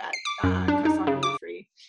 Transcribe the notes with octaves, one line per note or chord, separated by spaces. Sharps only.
C7
D6
F#2
D4
D#4
C#3
D6